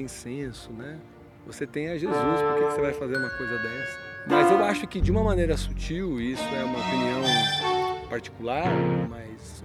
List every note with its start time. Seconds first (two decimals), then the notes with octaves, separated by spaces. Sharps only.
2.07 D3
3.15 C#5 F#6
4.30 B3 D4 F4 C5 B5
5.00 F#1 F#2
6.33 A#3 D#4
6.72 F#3 D#4 E5
7.23 D3 G5 G6 A6
7.60 F#4 A4
8.65 F2 A#2 C#3 A#4